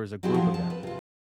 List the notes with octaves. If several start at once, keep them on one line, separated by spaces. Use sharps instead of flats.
F#3 C4 E4 G4 G#4
F3
A5
B4
C3 F4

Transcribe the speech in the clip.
was a group of them,